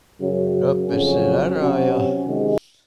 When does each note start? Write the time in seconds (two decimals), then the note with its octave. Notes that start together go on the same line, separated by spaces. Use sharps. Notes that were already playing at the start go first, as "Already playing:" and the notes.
0.20 F#2 C#3 F#3
0.88 F2 C#3 F#3 C#4
1.57 C3 F#3 C#4 F#4
2.25 C3 D#3 G#3